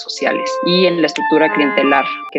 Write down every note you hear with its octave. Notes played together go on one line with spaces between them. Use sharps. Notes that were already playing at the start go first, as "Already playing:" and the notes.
C5
A5
G#3
D6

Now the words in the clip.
sociales y en la estructura clientelar que